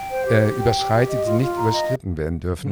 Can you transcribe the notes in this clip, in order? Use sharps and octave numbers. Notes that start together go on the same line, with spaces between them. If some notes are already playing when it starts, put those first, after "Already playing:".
Already playing: G5
C5
G4
G4
G5
G4
G4
D#5
F4
F4
A#5
D#5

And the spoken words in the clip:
äh, überschreite, die nicht überschritten werden dürfen.